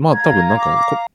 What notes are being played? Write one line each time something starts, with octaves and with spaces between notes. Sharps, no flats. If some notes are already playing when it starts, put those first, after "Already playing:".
F5 A#5 G#6
D6